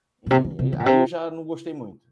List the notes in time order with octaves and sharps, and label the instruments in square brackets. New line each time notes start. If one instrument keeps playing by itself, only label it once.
[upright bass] A#2
C3
D#3
C3
D#3
A#2
C3